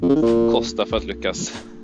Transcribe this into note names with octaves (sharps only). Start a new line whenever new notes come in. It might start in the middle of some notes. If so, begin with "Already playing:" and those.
F2
C#3
D#3
A#2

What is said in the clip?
kosta för att lyckas